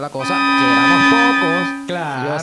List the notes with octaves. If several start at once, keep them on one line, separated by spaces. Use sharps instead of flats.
C#4 G5 B5 D#6 A6